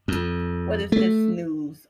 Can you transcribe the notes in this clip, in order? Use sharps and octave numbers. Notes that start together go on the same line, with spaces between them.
F2
A3